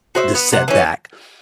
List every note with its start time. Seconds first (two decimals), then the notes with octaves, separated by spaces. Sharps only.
0.15 F#4 C5 D#5 E5
0.35 B3
0.52 C3 F#5
0.68 E3 C#4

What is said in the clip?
the setback,